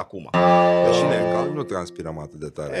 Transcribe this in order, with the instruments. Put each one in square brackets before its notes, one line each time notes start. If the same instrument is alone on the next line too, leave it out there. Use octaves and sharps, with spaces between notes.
[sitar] F2